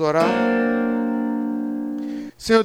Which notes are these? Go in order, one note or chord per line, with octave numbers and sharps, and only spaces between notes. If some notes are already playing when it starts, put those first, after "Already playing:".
F#3 A#3 C4 D4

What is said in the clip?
orar? Senhor